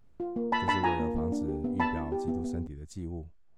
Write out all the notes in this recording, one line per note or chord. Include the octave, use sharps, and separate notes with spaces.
F4
A#3
A#3 A5 B5
D4 A5 B5
F4 G#5 A#5
A#3
A#3
D4
G4
B3
B3 A5 B5
E4
G4
B3
B3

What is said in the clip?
这是为了防止预表基督身体的祭物